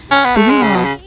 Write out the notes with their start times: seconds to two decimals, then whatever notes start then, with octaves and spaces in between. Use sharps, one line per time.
0.11 C#4
0.25 B3
0.37 A3
0.50 G#3
0.62 C#3
0.76 B2
0.85 C#3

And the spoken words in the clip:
不要。